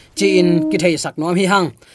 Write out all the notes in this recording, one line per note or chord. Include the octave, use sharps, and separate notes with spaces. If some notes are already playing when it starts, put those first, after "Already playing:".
D#4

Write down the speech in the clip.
chi in ki thei sak nom hi hang